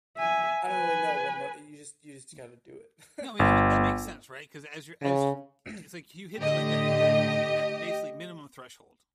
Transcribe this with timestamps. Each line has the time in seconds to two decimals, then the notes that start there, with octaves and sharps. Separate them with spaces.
0.17 E5 G#5
0.67 B4 G#5
3.39 G1
5.02 C#3
6.38 A2 D3 G4 D#5